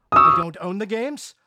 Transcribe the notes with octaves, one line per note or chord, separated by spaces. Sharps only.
D#6
C#6 E6